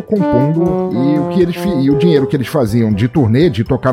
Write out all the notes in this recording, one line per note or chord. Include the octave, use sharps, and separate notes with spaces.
D4
F#3
F3
F3
G#4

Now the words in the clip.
compondo, e o que eles e o dinheiro que eles faziam de turnê, de tocar